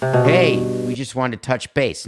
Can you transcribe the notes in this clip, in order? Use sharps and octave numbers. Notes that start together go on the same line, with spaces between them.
C3
B2
G2